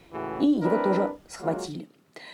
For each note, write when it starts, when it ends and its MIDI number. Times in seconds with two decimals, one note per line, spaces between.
0.12 0.42 37
0.12 0.42 45
0.12 0.42 52
0.12 0.42 66
0.12 0.42 68
0.61 1.10 60
0.61 1.10 62
0.61 1.10 64
0.61 1.10 70
0.61 1.10 71
1.40 1.63 54
1.40 1.63 56
1.40 1.63 58
1.40 1.63 65
1.40 1.63 66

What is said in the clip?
и его тоже схватили–